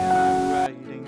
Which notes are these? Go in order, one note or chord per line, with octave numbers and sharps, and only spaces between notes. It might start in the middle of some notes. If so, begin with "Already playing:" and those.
Already playing: F#2 F#3 C#4 F#4 F#5
F#5